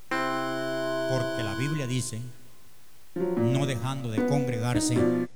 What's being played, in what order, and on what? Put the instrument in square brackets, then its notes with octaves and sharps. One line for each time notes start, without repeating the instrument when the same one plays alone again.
[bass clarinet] C3 [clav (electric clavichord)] C4 [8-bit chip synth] E4 C6 F#6
[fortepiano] F3 F#3
A#2
B3
D#4
B2 F3 D5